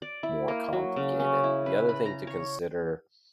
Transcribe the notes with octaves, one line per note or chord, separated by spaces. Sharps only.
D5
E4
A#3
F#3
C#3
C#4
E4
B4
B5
A#5
C#5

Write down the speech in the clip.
more complicated. The other thing to consider